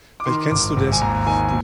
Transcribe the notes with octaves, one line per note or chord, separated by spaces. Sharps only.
D6
D#3 C6
G#1 D6
G#1
G#5
D#2 A#5
D#3 G#5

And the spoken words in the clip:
Vielleicht kennst du das, du,